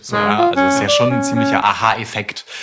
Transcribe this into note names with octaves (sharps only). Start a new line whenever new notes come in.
G#3
F4
C#4
D5
C#4
C#4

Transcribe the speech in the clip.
So, Ja. ja. Also es ist ja. schon ein ziemlicher Aha-Effekt,